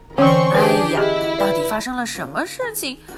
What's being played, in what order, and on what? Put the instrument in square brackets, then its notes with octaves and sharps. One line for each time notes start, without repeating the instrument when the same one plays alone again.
[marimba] D3 E3 [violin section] C4 C6 C#6 [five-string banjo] C#4 [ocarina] C5
[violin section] D4 G4 G#4 [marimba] B4
[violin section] E4 [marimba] G4 G#4 [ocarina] D#5
[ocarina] B4 [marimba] D5